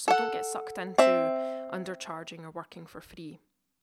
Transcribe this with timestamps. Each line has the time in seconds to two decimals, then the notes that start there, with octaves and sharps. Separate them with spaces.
0.08 A4 F#5
0.98 C4 E5